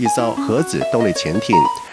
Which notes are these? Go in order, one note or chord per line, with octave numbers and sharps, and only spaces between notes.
G#5
E4
C#4
F#4
E5
D#5
C#5
C#5
A#5
B5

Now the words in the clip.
一艘核子动力潜艇